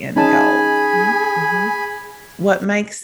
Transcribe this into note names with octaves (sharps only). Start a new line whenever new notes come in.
C#4 D#4 G#4 G#5 A5 B5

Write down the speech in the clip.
end goal. Mm-hmm. What makes